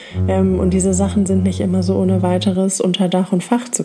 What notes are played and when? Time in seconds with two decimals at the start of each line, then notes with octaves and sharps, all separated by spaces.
0.12 F#2
0.51 E2
0.89 F2
1.27 F#2
1.65 G2
2.03 G#2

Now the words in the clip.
Ähm, und diese Sachen sind nicht immer so ohne weiteres unter Dach und Fach zu